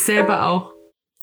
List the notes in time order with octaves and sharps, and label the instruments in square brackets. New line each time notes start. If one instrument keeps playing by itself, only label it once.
[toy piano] E4 G#4 C5 D5